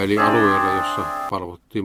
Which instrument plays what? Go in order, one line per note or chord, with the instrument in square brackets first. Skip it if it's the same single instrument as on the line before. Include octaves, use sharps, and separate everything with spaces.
[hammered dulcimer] C4 D4 G#4 E5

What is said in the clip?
eli alueella, jossa palvottiin